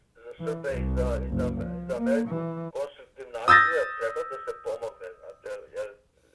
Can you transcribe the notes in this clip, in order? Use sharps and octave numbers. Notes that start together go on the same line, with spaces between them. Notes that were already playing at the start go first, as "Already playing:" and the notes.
E3
C2
F#1
F3
A#3
E3
D#6 E6 G6 A6 A#6